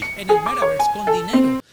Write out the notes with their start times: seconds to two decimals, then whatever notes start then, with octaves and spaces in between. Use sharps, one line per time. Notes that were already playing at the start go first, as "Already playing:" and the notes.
0.02 C#7
0.29 G#4
0.46 D6
0.62 C#5
0.79 G#5
1.07 A4
1.33 C4